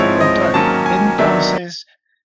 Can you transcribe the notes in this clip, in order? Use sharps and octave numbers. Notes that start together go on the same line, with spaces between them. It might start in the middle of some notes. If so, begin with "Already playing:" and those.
Already playing: G#2 F3 G#3 C4 E4 C#5
D#5
D#3 F#3 A#3 C#4 A5
G#5
D#3 F#3 B3 D4 E5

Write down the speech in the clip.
al contrario. Entonces,